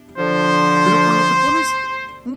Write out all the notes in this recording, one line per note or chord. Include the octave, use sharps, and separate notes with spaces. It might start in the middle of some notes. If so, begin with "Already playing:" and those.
D3 F3 C5